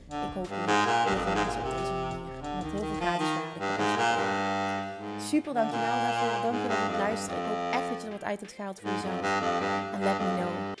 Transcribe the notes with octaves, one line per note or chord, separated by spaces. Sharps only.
D3
G2
G#2
A#2
G2
F2
G2
G#2
A#2
C3
C3
D3
D#3
D#3
F3
D#3
G2
G#2
A#2
G2
G#2
D3
A#2
G#2
G2
F2
G2
F2
G#2
F2
G2
F2
G2
G2
F2
G2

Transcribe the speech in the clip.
ik hopelijk heel veel mensen op deze manier met heel veel gratis waarde kan inspireren. Super, dankjewel daarvoor. Dankjewel voor het luisteren. Ik hoop echt dat je er wat uit hebt gehaald voor jezelf. En let me know.